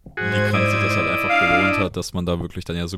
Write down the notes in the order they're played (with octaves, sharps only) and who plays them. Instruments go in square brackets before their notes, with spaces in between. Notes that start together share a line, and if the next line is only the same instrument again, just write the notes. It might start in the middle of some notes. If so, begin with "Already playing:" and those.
[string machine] G#2 C5 G#6 [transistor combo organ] F#4 G#4
[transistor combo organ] E4 D5 D#5
[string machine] D4 [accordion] F5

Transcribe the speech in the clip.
wie krank sich das halt einfach gelohnt hat, dass man da wirklich dann ja so